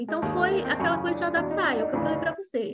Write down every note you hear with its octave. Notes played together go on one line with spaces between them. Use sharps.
G#3
D#2 D#3 G#3
A3
A#3
C4
F#2 C#3 E3 C#4
D4
E2 B2 D4
D#4
D4
D#4
D2 C#3 E3 D4
D#4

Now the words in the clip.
Então foi aquela coisa de adaptar, é o que eu falei para você.